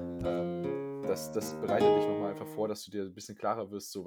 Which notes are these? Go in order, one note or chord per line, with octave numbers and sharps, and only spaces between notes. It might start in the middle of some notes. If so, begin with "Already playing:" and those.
Already playing: F2
F3
C#3
D#2
D#2
F4
D#3 D#4 G#4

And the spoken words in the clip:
ähm, das, das bereitet dich nochmal einfach vor, dass du dir ein bisschen klarer wirst, so